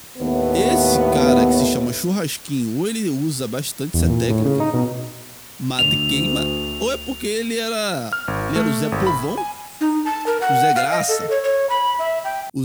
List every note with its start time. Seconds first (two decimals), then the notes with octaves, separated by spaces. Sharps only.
0.18 D#2 A2 A3 B3
3.94 E2
4.10 A#2
4.30 A2
4.45 C#3
4.60 D#4
4.74 B2
5.79 D2 F7
8.13 F6
8.28 G#1
8.56 A3
8.92 G#1
9.07 B5
9.38 G#5
9.81 D#4
10.05 A5
10.27 A#4
10.41 F#5
10.76 F5
10.91 D#5
11.08 A4
11.31 C#5
11.44 C#5
11.70 B5
11.99 E5
12.24 G5